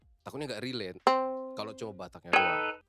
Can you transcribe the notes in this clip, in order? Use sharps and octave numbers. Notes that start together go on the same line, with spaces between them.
C4
D#4 A4 B4 C#5 G5